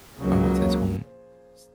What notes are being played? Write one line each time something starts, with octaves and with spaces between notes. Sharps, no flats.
C#2 C#3 F#3 A#3